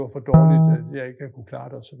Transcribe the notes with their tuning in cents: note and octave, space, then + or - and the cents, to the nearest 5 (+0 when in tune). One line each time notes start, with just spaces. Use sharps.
E3 -45